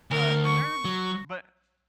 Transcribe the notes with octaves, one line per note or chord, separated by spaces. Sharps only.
D2 A#4
C#6
F#3